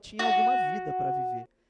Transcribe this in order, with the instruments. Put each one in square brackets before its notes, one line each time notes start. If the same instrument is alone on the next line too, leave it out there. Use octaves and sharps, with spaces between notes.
[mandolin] F#4